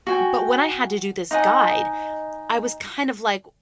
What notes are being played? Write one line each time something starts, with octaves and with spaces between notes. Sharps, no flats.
F#4 G5 G#5
D#4 D#5 F#5 G#5